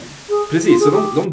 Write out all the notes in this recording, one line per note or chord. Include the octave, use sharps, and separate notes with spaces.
G#4
F4
G#4
G4